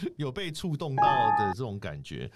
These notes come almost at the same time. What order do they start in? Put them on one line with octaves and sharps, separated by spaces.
G#5 D#6 A5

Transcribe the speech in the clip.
有被触动到的这种感觉。